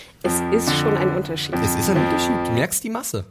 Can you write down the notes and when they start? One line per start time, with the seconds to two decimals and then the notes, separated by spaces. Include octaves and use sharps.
0.24 F2 F3
0.67 D3
1.52 F2 F3
1.95 F2 F3